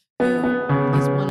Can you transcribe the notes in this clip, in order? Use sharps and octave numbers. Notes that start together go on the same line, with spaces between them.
B3
B3
C#3
C#3